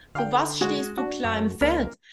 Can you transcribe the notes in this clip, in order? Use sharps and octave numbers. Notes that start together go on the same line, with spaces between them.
D3 F5 G5
G#3 F#4
D4 F#4
F#2
C#2 A#3